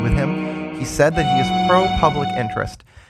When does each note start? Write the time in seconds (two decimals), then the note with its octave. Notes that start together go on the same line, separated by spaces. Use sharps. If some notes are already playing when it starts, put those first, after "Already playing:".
Already playing: E2 D#3 F#3
1.14 A#1 G#2 F#3 F#5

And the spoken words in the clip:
with him, he said that he is pro public interest.